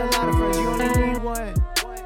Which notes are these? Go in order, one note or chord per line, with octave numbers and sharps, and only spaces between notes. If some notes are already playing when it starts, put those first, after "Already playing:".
Already playing: B3 B4
E3
E4
B3